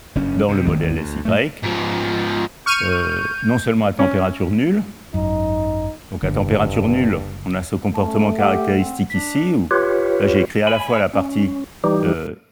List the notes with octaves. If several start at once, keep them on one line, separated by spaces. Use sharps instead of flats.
F#1 G2 C#4
G2 C3
G#1 D#2 G#2
D2
A2 A3
G#2 F3
C#6 F6 G6 D#7
C#4
G#1 F#2 D#4
F#1 G2 D3
A3 C#4 A5
G4 F#5
C4
D4 B6
F4 G4 B4 C#5
G#5 B5
C#4
E3 G3 D#4 G4